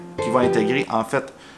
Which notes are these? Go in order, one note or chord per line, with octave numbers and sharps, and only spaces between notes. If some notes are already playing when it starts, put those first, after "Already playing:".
Already playing: F3
D3 A4 C5
F3 G4 B4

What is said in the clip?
qui va intégrer en fait